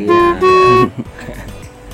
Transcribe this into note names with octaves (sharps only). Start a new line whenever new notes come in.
F4
F#4